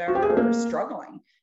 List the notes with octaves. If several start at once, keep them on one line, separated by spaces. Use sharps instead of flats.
F#4
G4
G#4
A3
A#3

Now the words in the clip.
are struggling.